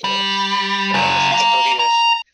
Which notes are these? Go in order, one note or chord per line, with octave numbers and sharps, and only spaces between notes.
G3
C#3 F#3
F5 A#5
A#5